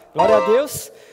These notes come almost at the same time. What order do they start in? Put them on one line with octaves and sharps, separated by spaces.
A#5 E5 C5 D6